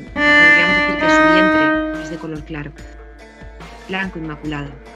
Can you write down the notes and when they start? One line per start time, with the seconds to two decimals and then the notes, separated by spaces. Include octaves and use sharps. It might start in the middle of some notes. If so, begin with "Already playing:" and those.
0.18 D4
1.01 D#4